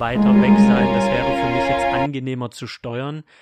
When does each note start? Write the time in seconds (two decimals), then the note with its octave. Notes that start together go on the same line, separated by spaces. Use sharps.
0.15 G#3 C#4 F4 A#4 F5 G#5
0.35 G3
0.47 G#3
0.77 G3